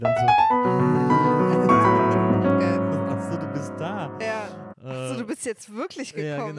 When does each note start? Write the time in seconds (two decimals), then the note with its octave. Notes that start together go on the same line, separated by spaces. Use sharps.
0.05 E5
0.16 F#5
0.28 G#5
0.38 A5
0.50 B3 B5
0.65 F#3
0.79 B2
0.95 B2
1.10 D#3 B5
1.25 B3
1.39 F#3
1.55 B3
1.69 A2 C#6
1.84 F#3 B5
1.99 A2
2.15 F#3
2.30 G#2
2.44 C#4